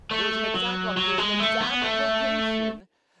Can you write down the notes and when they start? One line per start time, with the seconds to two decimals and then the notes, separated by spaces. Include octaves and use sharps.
0.11 A3
0.54 F#3
0.97 F#3
1.18 G#3
1.39 A3
1.60 B3
1.81 A3